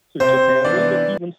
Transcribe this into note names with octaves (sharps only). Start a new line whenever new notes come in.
C3 C5
E3 B3 D4 D5